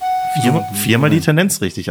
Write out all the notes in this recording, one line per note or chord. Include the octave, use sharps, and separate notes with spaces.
F#5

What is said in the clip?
Vier, So. viermal die Tendenz richtig.